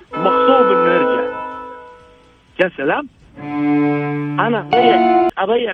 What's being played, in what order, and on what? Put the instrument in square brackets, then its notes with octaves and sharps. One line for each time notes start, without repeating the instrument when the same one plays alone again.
[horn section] C4 D#4 A4 B4
[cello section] D3
[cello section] A#3 E4 F4 [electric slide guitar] F#5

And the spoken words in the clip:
مغصوب إنه يرجع. يا سلام. أنا اضيع أضيع